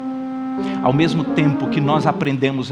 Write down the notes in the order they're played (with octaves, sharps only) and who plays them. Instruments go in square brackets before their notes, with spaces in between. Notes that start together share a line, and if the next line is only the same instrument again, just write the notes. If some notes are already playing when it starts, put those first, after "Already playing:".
Already playing: [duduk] C4
[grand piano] G3
G#3
A#3
C#4
[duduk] A#3 [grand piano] C#4
[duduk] C#4
D#4
[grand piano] A#3
G#3
G3
F3
G3